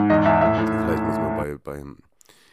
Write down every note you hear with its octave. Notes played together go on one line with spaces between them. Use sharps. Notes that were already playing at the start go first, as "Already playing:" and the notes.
Already playing: G#2
E2 D#5
E2 E5
A2 E5
A2